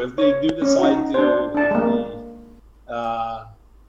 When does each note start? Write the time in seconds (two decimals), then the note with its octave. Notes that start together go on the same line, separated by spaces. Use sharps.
0.18 C#5
0.62 C#4
0.79 D#4 F#4
1.14 D4 C5
1.54 D4 A5
1.71 G#3 A#3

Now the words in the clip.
If they do decide to, if the uh,